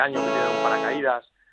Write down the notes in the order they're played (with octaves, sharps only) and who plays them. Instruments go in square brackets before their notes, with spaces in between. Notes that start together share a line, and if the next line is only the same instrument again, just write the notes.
[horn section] C#3 E3 A3 C#4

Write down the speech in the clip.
año que tienen un paracaídas,